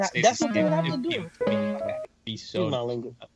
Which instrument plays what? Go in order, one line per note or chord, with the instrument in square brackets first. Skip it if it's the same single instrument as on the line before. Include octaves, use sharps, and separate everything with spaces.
[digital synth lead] A#3
G#3
F#3
E3
[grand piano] B4
[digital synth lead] G#3 [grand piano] C#5
[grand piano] E5
D#5